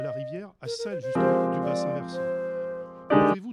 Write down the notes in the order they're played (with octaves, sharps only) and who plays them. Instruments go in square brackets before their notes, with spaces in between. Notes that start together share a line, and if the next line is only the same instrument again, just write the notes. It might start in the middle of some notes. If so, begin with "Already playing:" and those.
Already playing: [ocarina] D#5
A#4
A#4
C5
C5
[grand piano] F3 G#3 C4 G4 A#4
[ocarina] D5
C5
[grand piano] D3 G#3 D#4 G4 D5 [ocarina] A#4